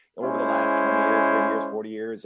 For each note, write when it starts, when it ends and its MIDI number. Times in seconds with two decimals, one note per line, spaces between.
0.22 1.73 56
0.22 1.73 61
0.22 1.73 64
0.22 1.73 72